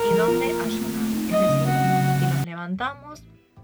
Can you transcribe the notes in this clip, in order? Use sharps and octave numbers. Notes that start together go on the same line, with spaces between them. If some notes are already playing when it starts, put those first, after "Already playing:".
Already playing: A#4
F3
F4
A#3
A3
C4
A3
D#4
F#3 D#5
C#3
C4 F#4
F#3
C#3
C#3